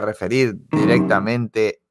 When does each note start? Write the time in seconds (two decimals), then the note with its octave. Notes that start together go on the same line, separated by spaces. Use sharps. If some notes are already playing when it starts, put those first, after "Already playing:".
0.73 D#3
0.76 A2
0.79 C3
0.82 F#2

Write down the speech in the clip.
referir directamente